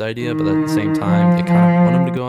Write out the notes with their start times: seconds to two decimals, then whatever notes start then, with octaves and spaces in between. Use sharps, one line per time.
0.22 D#3
1.06 F3
1.47 F3